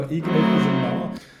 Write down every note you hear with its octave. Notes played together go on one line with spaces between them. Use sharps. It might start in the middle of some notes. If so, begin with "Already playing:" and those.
D#3 F#3 A3 C4 E4